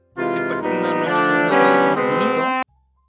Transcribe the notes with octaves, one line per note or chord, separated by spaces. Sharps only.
C3 E3 G#3 F4
A#2 G3 B3 D#4
D3 F3 A3 D4
D3 G3 B3 C#4
B2 G#3 B3 C4